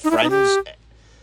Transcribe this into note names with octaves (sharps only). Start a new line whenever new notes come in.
D#4
E4
E5
D#4
G4